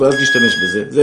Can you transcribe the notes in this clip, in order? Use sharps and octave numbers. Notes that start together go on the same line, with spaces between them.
G#6